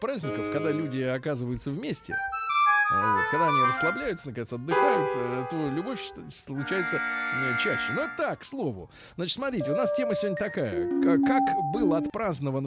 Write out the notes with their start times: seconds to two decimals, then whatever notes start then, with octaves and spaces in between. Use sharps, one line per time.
0.24 G#2 G#3
2.11 G5
2.33 E6
2.49 D6
2.66 G#5
2.85 D#6
3.01 B4
3.16 A4
3.33 B4
3.48 D6
3.63 C4
3.77 F5
4.71 G4 G#4 B4
6.56 A#3 D4 F5 F#5
9.61 D5
10.37 A#6
10.72 F4
10.91 C#4
11.23 G5
11.74 D4